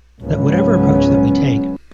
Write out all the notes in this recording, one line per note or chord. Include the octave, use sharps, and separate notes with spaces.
C#2 G#2 F#3 B3 C#4